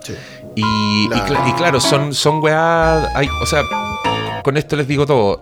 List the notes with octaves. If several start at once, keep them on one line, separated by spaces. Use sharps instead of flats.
B5 C6 F6
G1 G#5 E6
C3 E3 F4 G#5 B5
C3
F#3 C#4 E4
A#5
A#1 G#5
D#2 D6
G#3 C5 A5
A1 A4 A#5 F7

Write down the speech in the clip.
Sí. Y, y La- cla- y claro, son, son weá. Hay, o sea, con esto les digo todo.